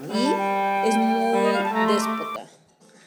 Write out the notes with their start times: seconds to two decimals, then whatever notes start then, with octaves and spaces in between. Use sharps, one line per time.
0.10 G3
0.25 A5
0.38 G5
1.33 G3
1.43 D#5
1.53 F5
1.63 A5
1.73 A3 A#5
1.87 C6
2.01 D6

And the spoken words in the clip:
y es muy déspota.